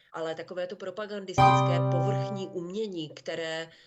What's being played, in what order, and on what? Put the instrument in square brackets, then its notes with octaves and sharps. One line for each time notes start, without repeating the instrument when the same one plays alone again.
[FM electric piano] C3 [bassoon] G3 [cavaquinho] G5 C6 D#6